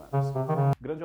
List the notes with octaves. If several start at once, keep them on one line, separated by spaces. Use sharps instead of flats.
C#3
C3
D#3
C#3